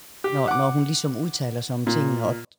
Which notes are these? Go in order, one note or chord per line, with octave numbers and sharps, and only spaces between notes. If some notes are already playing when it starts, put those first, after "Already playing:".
G4
F#5 D6
A#2